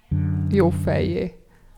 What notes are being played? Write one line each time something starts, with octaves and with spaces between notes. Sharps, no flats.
F#2 D3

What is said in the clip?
jó fejé.